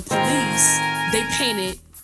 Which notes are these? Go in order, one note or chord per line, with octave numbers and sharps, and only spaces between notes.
A2 D#3 C4 F4 A#4 G#5